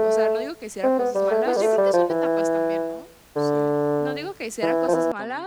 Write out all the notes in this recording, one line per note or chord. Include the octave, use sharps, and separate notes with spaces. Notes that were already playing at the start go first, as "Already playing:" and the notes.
Already playing: A3
C4
B3
G3
A3
B3
G3
A3
G3
F3
E3
D3
E3
F3
E3